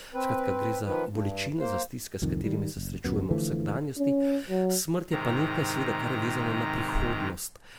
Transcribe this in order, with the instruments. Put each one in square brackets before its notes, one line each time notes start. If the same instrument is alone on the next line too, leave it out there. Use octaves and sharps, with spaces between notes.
[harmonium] C4 B4
D#3 F3 B4
G2
A#3 C5
[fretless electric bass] C2 F2 D#3
D#3 F3 G3
F#1
D1 F#2 B3
D3 E3 F3 A3
[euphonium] C#4
F#3
[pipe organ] G#2 C3 D#3 A#5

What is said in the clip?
Skratka, gre za bolečine, za stiske, s katerimi se srečujemo v vsakdanjosti. Smrt je pa nekaj, seveda, kar je vezano na prihodnost.